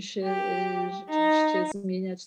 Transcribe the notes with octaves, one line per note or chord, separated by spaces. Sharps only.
G4
D#4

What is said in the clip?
się e, rzeczywiście zmieniać